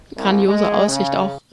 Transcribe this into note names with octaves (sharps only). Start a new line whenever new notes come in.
C2
G#3
C#3